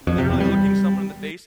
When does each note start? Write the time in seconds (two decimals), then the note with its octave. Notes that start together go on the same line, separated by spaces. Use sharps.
0.07 F2
0.18 C3
0.29 E2
0.40 G3